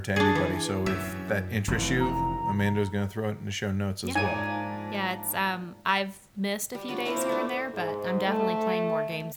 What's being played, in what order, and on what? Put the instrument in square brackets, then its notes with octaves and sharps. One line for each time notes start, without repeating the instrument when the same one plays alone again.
[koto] D4 G#4
E3
[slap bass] F#2 [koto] E5
[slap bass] F1 E3
[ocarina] A#5
[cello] G#2 [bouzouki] F3 A#3 D4 [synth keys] D#4 [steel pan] G#5
[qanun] G3
D4 F4 F#4 C#5
C4 E4 A#4 C5
A#3 E4
A3 D4
[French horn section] G#2
A3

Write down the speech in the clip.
to anybody. So if that interests you, Amanda's going to throw it in the show notes as well. Yeah, it's um I've missed a few days here and there, but I'm definitely playing more games